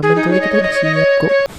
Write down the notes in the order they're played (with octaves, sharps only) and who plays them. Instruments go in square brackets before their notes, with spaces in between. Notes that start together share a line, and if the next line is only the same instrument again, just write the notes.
[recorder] G#4
D#4
C#5
D#5
C#5
D#5
C#5
D#5
C#5
C#5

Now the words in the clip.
mentally kita udah siap kok